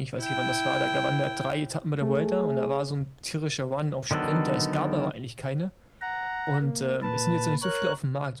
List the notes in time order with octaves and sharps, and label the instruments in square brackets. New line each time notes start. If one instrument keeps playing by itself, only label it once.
[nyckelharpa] E4 G5
[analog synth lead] A3 [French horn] G#4
[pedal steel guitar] D3 D#3 F#3 B3 A4
[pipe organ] F#5 A#5
A#3
A#2 B4 A5
A#4 C#5 F#6